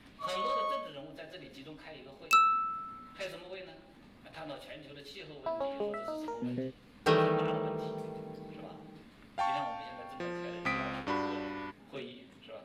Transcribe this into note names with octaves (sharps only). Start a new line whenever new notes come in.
D#5 C#6
E6 E7
E4
C#4
G#3
E5
D#4
A#4
B2
C3
D#3 E3 G3 A3 D#4
F5 G5 A5 C#6
F3
C#2 C4 D#6 B6 D7
G2 D4 F#4 B5